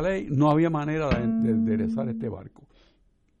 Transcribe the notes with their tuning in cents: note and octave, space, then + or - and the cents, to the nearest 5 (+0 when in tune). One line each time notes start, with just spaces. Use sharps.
A3 +40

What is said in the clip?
ley no había manera de, de enderezar este barco.